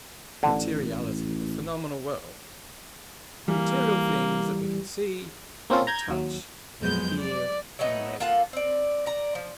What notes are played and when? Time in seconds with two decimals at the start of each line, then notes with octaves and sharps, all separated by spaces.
0.43 A1 D3
3.48 E3 G3 A#3
5.70 A#3 C4 C#4 F4 A4
5.87 A#5 G6 G#6
6.09 D#2 F#3
6.81 F2 F#3 G#3 B3 G6
7.18 D5
7.79 F#3 A3 B3 D#4
8.20 A#3 F4 A4 F#5
8.53 C4 D5
9.06 D5 A#5
9.35 F3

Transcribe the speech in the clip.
materiality, the phenomenal world material things that we can see and touch and hear and measure.